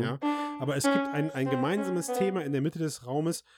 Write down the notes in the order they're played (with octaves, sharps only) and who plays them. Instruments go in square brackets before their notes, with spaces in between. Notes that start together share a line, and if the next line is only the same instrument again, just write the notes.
[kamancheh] D4
C#4
C4
C#4
B3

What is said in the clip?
ja. Aber es gibt ein, ein gemeinsames Thema in der Mitte des Raumes,